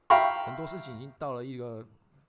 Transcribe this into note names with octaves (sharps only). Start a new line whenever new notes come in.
E5 F5 G5 A#5 B5 C#6